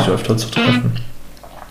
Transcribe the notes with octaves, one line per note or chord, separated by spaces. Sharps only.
A#3
B3